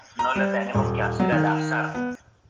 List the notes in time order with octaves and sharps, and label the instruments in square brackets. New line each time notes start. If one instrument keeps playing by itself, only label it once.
[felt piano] A#5
G3
D#1
F#3
D#3
B3